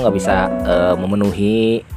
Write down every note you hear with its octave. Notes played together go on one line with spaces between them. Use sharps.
F#2 B4
E5
B3 C#5
B3 E5
B3 C#5